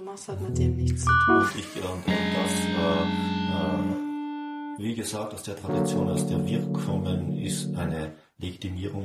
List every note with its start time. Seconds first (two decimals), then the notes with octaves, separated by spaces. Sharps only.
0.48 E2 B2
1.07 D6 F#6
1.27 A#3 E4 F#4
2.08 F#2 G#3 D4 A#5
5.68 D3 F#3 A#3